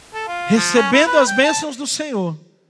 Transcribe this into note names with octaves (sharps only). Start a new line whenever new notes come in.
A4
F4
F3
C#4
E4
B4
G5
A5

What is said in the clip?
recebendo as bênçãos do Senhor,